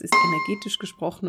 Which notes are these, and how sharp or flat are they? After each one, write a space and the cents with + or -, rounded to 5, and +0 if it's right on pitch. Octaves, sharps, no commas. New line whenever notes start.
C6 +20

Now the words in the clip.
ist energetisch gesprochen